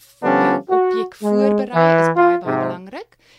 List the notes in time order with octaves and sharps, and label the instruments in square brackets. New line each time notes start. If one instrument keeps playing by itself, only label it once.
[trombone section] D3 F3 G3 B3 C#4 D4
F#4
G#3
E3
F4
G#2 C3